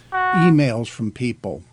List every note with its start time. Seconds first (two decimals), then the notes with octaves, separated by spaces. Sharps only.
0.13 F#4